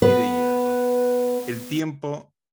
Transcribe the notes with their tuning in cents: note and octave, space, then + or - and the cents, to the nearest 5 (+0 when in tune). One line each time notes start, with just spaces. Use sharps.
B3 +0 B4 +0